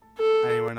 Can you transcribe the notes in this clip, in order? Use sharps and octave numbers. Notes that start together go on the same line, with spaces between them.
A4